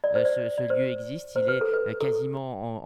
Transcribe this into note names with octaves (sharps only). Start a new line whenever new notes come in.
D5
C5
D5
D5
C5
C5
B4
A4
B4
A4